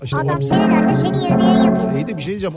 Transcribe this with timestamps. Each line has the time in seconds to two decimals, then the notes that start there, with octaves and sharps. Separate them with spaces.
0.12 C#3
0.51 F#3 A3 C4 D#4
0.90 C#3
1.29 F#3 A3 C4